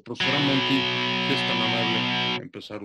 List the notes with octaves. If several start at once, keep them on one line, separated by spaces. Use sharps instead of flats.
B2 F#3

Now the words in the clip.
Profesora Monti, si es tan amable, empezar